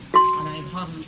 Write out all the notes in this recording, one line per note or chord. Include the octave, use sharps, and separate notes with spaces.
F#4 C6